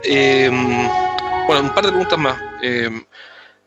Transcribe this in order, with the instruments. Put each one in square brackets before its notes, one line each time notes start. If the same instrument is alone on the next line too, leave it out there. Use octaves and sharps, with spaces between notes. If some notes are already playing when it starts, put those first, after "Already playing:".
Already playing: [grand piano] A#4 C#5
[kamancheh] F#4 [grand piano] D#5
[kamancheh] G#4 [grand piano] F#5
[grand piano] G#5
F#5
G#5
F#5
[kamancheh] F#4 [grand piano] G#5
[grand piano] F#5
[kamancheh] F#4 [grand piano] G#5
[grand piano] G#5
A#5
[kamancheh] G#4 [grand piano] D#6
[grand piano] F#6
D#6
D#6
F#6
F#6
G#6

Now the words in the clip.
Eh, bueno, un par de preguntas más. Eh,